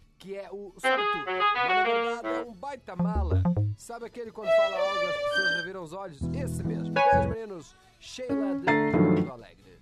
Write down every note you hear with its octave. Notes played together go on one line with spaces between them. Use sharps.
C4
G#4
F#3
G#4
B3
F#4
A#3
A2
F3
D2
F#2
F3
G#2
E5
D5
G6
E1 B2 E3
E3 G#3 B3
B4 C#5 G#5
C2 F2 A2
C#4
D3 A3 A#5 A6 C7
G2 D#3 F3 F#3 A3